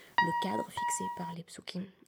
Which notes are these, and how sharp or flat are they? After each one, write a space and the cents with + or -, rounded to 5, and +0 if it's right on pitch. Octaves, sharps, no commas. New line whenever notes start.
A#5 +35
A#5 +45